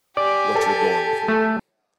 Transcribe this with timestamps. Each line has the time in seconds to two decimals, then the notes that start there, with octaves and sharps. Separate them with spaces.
0.17 G4 D5 G#5
0.55 A4
1.28 A3